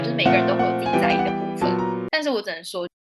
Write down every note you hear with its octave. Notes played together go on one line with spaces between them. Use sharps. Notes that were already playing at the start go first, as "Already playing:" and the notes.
Already playing: C#3 E3 C#4
A#2 F3 A3 C4 F#5
F#5
G#5
E3 G3 B3 G5
F5
G5
F#5
G5
A#2 F#3 B3 A5
A#5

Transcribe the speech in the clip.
就是每个人都会有自己在意的部分，但是我只能说，